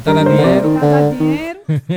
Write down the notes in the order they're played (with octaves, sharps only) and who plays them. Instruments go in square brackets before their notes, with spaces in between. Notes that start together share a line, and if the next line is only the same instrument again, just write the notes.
[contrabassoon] G2 [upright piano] A#4
[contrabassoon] G2
[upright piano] C5
[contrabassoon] G#2
D3
[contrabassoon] C3 [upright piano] D5
[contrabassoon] D#3
D3
D#3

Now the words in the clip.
está a dar dinheiro? está dar dinheiro.